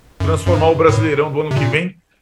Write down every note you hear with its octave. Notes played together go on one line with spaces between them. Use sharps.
F#2
F#2
G2
A2
C3
A#2